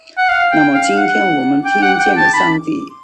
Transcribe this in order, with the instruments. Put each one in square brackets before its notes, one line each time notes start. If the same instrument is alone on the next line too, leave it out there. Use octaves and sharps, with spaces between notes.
[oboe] F#5
F5
G5
F5
F#5
G5
F#5
F#5
G5
A5
B5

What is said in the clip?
那么今天我们听见了上帝